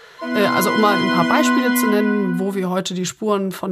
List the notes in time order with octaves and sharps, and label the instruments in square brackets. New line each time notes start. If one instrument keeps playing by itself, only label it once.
[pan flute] B3 [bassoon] E4 [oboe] B4 [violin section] C6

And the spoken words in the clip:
Äh, also um mal ein paar Beispiele zu nennen, wo wir heute die Spuren von